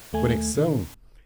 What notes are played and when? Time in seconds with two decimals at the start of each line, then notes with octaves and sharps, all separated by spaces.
0.13 D#2 A3 G#5
0.55 B2 D#3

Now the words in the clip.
conexão,